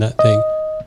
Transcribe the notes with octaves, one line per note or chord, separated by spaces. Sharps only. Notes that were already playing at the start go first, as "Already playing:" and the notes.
D#5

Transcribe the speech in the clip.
that thing.